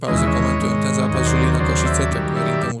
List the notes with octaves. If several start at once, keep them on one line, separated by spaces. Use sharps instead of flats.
D#2 C#3 E3 G#3 D#5
E5
C#5 D#5
G#2 D#3 G#3
D#2 D#3 F#3 C#5 D#5
C5 D5
D#2 C#3 F#3 C5 D5
D5 E5
F#2 D#3 G3
D5 E5